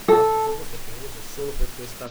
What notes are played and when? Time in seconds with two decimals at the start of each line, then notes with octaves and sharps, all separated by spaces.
0.08 A4